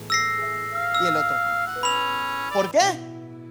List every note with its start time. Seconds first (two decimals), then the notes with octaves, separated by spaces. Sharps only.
0.10 E6 A#6 C7
0.74 F5
0.95 E6
1.67 F#5
1.83 C#4 B5 F7
2.51 D5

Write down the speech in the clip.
y el otro no. ¿Por qué?